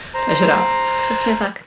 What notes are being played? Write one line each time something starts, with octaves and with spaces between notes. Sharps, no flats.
C5 A#5